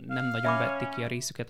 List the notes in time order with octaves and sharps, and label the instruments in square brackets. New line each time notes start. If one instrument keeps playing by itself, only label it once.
[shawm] F5
[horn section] C#4 [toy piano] E5 B5 D6